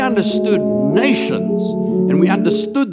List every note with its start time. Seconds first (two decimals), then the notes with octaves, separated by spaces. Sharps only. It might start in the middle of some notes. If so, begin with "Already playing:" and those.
Already playing: G#3
0.10 A3
0.30 F#4
0.50 G#3 C#4
0.70 C#4
0.90 A3 F#4
1.10 F#4
1.29 F#3 A3
1.49 G#4
1.69 F#3
1.89 F#3
2.07 D4
2.27 A3
2.47 G#4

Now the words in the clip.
understood nations and we understood